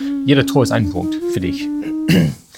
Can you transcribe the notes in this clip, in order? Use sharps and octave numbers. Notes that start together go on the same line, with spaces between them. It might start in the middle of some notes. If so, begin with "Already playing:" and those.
Already playing: C#4
D4
D4
D#4
F4
C#4
D4
D#4